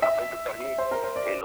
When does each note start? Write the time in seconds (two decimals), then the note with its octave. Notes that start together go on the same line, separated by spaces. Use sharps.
0.02 E5
0.78 C5
0.91 A#4
1.04 C5
1.16 D5